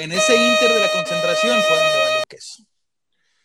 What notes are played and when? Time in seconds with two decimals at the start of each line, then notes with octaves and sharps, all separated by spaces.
0.15 D#5
1.08 D#5